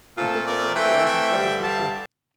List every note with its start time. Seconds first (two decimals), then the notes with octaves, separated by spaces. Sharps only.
0.17 A#2 A3 C4 F4 A4
0.46 A#4 D5
0.75 E3 A3 C4 E5 G5
1.04 E5 G5
1.33 G2 D3 G3
1.62 F5 A5